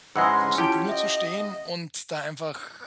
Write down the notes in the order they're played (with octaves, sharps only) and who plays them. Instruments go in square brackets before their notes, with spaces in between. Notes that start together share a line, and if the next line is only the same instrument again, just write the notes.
[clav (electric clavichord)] G#2 E3 G#3 [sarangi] C#4 [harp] F#5 C6 [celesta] E6 A#6
[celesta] E4 F4 A5 [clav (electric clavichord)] G4 G5
[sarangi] D#5 [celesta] E5